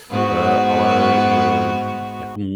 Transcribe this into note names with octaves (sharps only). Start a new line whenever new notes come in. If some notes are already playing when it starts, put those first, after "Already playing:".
G#2 B3 F#4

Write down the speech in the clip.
eh, ale eh, jako